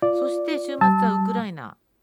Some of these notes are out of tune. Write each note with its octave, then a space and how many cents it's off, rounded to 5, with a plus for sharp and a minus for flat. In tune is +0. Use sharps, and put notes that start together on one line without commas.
F4 -10 D5 +0
G3 -35 A5 +0 E6 -30